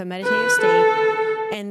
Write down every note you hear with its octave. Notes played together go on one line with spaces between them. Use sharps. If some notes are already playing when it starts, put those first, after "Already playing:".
B4
A4